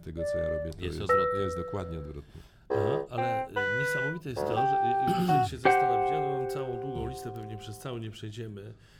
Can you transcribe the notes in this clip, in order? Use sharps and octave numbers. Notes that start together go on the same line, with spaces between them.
D5
B4 E6 A#6
C#2
C4
B4
D2
G4
F#4
G4 C5 F#5